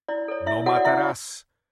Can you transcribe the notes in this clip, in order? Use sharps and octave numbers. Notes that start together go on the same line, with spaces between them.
E4 D5
A4 C#5
E4 E5
F#4 A4 C#5 F#5
D5
E4 E5